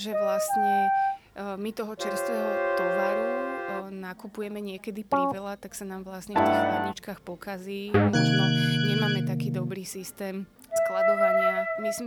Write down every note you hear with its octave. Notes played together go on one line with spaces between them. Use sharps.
D#5
G5
F4 G4 C5 C#5
C#4
G2 G3 A3 D#4 E4 F#5 A5
G#2
C3 D#3 A#3 F#6 G#6 D7
E5